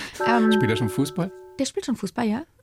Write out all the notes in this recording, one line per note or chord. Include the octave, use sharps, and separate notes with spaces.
F#4 D5 A5 E6 G6